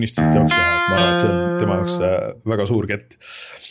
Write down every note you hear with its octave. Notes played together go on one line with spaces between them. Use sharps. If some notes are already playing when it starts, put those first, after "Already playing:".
D#2
F4
F3